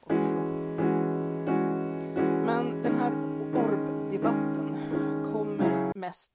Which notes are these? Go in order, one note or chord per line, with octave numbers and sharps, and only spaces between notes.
E3 G#3 C#4 F#4
E3 G#3 C#4 F#4
E3 G#3 C#4 F#4
E3 G#3 C#4 F#4
D#3 G#3 C#4
D#3 G#3 C#4
D#3 G#3 C#4
D#3 G#3 C#4
C#3 F#3 C#4 E4 G#4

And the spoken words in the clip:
bort ändå. Men den här orbdebatten kommer mest